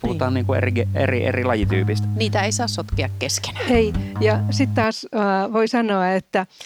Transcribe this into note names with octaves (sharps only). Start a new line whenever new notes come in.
G2
G2
G#2
G2
E2
G2
G#2